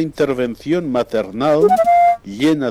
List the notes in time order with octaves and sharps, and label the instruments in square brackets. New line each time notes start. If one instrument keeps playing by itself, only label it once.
[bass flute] G#4
F#5
E5
F5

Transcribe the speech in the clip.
intervención maternal llena